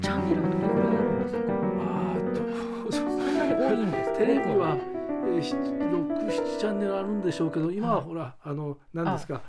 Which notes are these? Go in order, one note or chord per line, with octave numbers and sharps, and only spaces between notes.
G3
F#3
E3
F#3
G3
A#3
G3
A#3
B3
A#3
B3
A#3
G3
F#3
F#3
A#3
B3
A#3
D4
F#4
F#4
E4
E4
G4
G4
A#4
G4
F#4
F#4
E4
D4
B3
C#4
D4
E4
B4
A#4